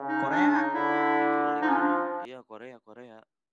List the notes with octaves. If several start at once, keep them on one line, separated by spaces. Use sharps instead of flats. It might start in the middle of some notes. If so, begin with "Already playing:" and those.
Already playing: C#3
D#4
D4
D#4
D3 E4
F3 D#4
C#4
D4